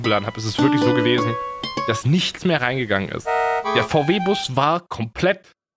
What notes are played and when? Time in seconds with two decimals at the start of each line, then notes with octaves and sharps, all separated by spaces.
0.04 B5
0.59 D4
0.81 B4
1.18 C#5
1.63 C6
1.77 C#5
3.26 A#4 D#5 E5 F#5
3.65 A3 G#4 G5 B5 C#6 D6
3.91 G5 G#5
4.19 G5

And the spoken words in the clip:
beladen habe, ist es wirklich so gewesen, dass nichts mehr reingegangen ist. Der VW-Bus war komplett,